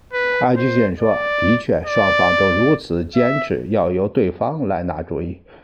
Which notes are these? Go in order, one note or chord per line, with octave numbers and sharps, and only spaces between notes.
B4
C5
D5
D5
E5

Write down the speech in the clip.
艾吉逊说：“的确，双方都如此坚持要由对方来拿主意。”